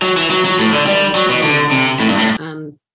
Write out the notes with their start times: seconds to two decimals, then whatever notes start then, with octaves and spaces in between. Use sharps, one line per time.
0.02 F#3
0.17 E3
0.30 F#3
0.45 F#3
0.59 A2
0.73 D3
0.86 G3
1.15 F#3
1.30 B2
1.43 D3
1.71 C3
2.00 A2
2.08 G2
2.18 A2